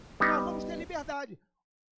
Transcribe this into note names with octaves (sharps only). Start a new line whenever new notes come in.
G3 B3 D#4